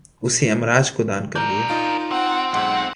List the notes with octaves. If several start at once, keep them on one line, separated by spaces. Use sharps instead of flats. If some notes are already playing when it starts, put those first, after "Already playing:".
D4 A#4 G6
D#4 F4 D7
C4 F#5
B1 G#2 F#5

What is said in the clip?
उसे अमराज को दान कर दिया।